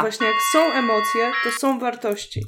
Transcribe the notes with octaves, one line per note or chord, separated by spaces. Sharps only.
C#6 F#6 A#6 C7 F7
B6
E6 G#6 A#6 D7